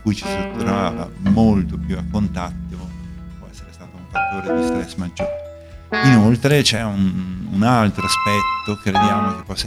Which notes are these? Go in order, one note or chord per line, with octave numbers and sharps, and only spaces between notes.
G3
A#2
D2 F3
G5 F6 D#7
B3 E4 B4
D5
G#3 A3 F#4
C6 E6
F#3 A3 G#5 D#6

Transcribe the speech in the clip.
cui ci si trovava molto più a contatto può essere stato un fattore di stress maggiore. Inoltre c'è un, un altro aspetto, crediamo che possa